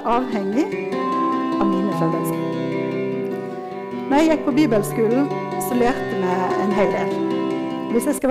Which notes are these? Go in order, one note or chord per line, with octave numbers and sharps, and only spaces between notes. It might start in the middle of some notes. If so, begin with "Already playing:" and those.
Already playing: G3 D4
G4
G4
G3
F#3
C4
E4
C4
E4
C4
E3
G3
C3
C3
G3
G3
B3
F#4
F#4
G3
B2
G3
C4
D3
F#4
G3
F#4
G3
F#4
C3
C3
C4
F#4
F#4
G3
G3
E4
C4
G3
C4
G3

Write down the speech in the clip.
avhengig av mine følelser. Når jeg gikk på bibelskolen, så lærte vi en hel del. Hvis jeg skal